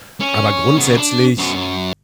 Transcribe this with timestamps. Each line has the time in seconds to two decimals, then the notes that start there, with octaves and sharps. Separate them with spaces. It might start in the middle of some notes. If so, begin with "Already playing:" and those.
0.20 C#4
0.77 C#3 B3
0.96 D4
1.38 F#2 B3
1.54 F#2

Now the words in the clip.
Aber grundsätzlich